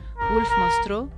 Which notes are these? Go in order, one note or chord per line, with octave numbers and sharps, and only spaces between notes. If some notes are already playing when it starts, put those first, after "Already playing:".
A#4
A#4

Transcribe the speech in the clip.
Wolf mostró